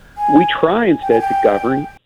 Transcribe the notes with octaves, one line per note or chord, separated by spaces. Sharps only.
G#5
G5
G#5
G5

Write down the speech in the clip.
We try instead to govern